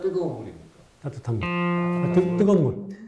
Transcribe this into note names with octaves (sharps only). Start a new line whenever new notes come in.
F3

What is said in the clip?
뜨거운 물입니까? 따뜻한 물. 따뜻한 아, 뜨, 물. 뜨거운 물.